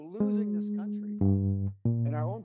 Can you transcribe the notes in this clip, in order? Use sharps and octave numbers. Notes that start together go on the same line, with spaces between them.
G#3
G2
A#2